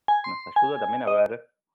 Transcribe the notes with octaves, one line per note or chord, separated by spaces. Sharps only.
G#5
C6
G#5
D#5